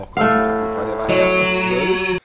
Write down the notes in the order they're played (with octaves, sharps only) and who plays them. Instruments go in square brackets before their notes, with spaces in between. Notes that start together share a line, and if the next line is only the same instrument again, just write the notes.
[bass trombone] A2 [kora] A3 F5 [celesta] F#5 E6
[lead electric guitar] F#3 [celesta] E4 C#5 D#5